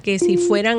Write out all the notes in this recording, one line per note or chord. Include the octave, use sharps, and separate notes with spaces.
F4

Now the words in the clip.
que si fueran